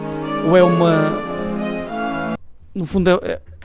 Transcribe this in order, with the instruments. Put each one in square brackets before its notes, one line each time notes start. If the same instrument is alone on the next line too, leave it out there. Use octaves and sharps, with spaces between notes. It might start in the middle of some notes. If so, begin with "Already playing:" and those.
Already playing: [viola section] D#3 G#3 C#4
D5
D3 F3 G#3 B3 D4 C#5
D5
F3 G#3 C4
D#5
E3 A3 C#4 F5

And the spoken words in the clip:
ou é uma. No fundo, é, é,